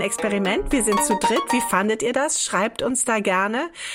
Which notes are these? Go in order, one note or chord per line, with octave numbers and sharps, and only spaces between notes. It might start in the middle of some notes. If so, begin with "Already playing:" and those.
Already playing: A#3
E3
C#3
C#3
C#6
D4 A#5
A#5
A#3 A#5
C#6
G3 A#5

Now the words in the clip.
Experiment. Wir sind zu dritt. Wie fandet ihr das? Schreibt uns da gerne